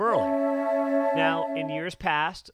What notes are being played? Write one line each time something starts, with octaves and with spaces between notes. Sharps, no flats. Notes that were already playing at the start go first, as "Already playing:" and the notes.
C#4 C#5 E5 A5